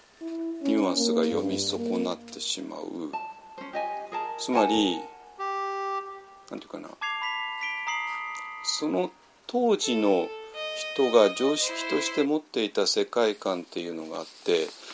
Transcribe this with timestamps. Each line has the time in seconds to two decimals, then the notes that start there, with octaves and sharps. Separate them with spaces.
0.21 E4
0.63 C#4
0.97 A#3
1.32 G2
1.76 A#3
3.13 A5
3.58 C#4 C5
3.73 G4 D#5 G#5
4.12 G#4 A#4 A5
4.52 A#4 F#5 G#5 A5
5.39 G4
7.01 A5 D6 G#6 C7 F7
7.22 B5 B6 F7
7.61 B6 D7 G7
7.87 A#5 D#6 C7 F#7
9.80 A4
10.55 D#5
11.62 E4 C5